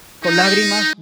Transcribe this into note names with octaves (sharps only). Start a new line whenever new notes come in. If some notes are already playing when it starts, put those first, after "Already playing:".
D#4